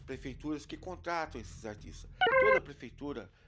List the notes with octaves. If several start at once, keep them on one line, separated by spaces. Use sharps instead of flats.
F#5
A#4
C5